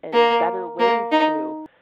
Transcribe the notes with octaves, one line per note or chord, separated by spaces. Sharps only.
A#3
A#3
D#4